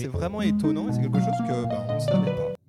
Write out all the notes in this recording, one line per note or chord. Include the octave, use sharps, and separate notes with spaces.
F2
G#3
D#4
B2
F#3 F5
F5
A#3
F5
A#2
D#5
D3 D#5
D5
F#3
B4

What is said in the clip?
c'est vraiment étonnant et c'est quelque chose que ben, on ne savait pas.